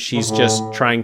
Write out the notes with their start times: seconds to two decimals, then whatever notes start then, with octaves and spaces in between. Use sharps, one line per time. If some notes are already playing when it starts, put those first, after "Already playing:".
0.13 C#3
0.19 A#2
0.24 A2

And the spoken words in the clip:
she's just trying